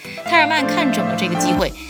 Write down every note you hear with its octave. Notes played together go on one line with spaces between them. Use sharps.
E5
A2 F5
C5
F3 A3 D4 D5
E5
A2 E5
F3 A3 D4 G5